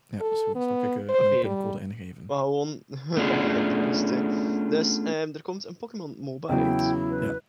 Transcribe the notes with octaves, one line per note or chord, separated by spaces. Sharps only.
A4
B3
C5
G3
A3 B3 C#4 D4 F4 G#4
E2 C#3 F#3 E4 G5
B4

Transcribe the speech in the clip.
Ja, zo. Zal ik Oké. mijn pincode ingeven? Maar gewoon beginnen met bovenste. Dus ehm, er komt een Pokémon MOBA uit.